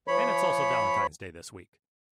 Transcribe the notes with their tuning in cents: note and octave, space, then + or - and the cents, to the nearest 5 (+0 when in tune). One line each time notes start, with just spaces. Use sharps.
F3 -40 C#5 +0 B5 +0